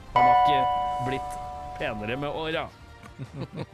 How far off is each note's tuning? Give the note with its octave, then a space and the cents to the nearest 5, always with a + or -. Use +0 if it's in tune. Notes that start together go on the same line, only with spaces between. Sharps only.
D5 +0 F#5 -15 B5 +0